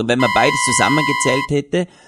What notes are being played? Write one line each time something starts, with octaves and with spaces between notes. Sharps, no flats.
B5 C6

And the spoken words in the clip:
Und wenn man beides zusammengezählt hätte,